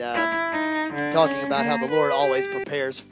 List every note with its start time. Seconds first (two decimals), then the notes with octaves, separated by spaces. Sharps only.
0.14 E4
0.52 D#4
0.94 D3
1.22 C#4
1.54 A#3
1.92 B4
2.24 G4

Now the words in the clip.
um, talking about how the Lord always prepares